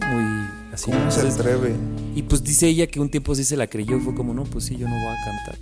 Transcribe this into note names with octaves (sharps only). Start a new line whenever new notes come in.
G#4
A2 D3 C4 E4
A#1 D3 B3 D4
G#5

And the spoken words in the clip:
Muy así. ¿Cómo se atreve? y pues dice ella que un tiempo sí se la creyó y fue como, no, pues sí, yo no voy a cantar.